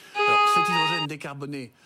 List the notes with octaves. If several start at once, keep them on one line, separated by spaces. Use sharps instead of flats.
G#4
A#5